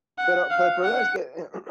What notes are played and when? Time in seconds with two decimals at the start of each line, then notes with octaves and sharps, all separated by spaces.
0.18 F#5
0.50 F5
0.84 F#5